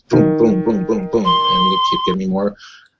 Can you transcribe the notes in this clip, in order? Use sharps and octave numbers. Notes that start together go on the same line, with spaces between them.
D#3
C6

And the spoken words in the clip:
Boom, boom, boom, boom, boom, and they keep giving me more